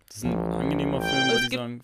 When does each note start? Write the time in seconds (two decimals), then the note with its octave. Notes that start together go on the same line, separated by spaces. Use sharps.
0.24 D1 A1 F3
1.00 G5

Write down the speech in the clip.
Das ist ein angenehmer Film, Es würde ich gibt, sagen.